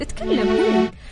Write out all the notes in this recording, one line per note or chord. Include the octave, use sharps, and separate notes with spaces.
A3 F#4